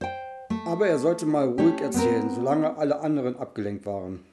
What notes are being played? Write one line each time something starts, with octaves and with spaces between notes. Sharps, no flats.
C5 G5
A3
A3 C#4 G4
B3 C4 A#4